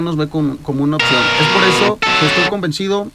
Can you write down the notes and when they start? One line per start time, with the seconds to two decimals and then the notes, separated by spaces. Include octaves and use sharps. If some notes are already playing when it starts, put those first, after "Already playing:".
1.00 B2 A#4
2.03 F#3 A4